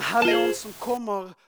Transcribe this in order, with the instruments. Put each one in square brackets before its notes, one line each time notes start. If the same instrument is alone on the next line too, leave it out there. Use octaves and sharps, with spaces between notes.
[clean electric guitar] A5
F4
D#5
G#4
C5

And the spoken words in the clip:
hellige ånd som kommer